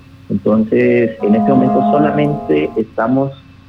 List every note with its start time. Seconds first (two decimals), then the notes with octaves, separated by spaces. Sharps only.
0.80 C#5
1.20 G#3 A#3 B3
1.52 C5 F5
1.64 A#3 G#4 E5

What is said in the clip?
Entonces, en este momento solamente estamos